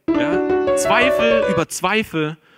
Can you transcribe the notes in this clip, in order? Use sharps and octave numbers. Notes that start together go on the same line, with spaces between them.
E4
D4
F#4
F#4
C#5
E5
D5
D5
C#5
B4